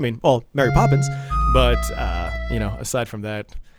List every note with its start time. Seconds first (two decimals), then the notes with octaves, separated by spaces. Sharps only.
0.60 C#3 F5
1.30 A1 D#6
1.72 E5
1.91 A#1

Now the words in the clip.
mean, well, Mary Poppins. But uh, you know, aside from that,